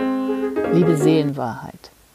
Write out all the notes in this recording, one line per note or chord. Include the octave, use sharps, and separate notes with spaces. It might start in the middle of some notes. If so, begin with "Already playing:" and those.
Already playing: G#3 C4
G#4
G#4
D#4 G#4
A#3 C#4
G#4
A#3 C#4 G#4
A#3 C#4 F#4
G#4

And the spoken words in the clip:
Liebe Seelenwahrheit,